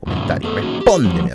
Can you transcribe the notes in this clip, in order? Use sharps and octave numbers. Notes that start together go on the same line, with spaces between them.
G2 A#2 C#3 E4
A#3 G#4 A4
A#3 C#4 D#4 F#4 G#4
G4
F3 G3